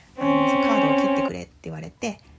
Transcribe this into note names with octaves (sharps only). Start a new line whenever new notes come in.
C4 C#4